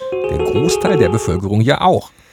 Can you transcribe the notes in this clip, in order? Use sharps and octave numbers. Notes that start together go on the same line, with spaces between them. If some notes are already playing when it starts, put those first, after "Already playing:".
Already playing: C5
F#4
G#4
F#4 A4
F#4 A4
F#4
G#4
F#4 A4
G#4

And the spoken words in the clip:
der Großteil der Bevölkerung ja auch.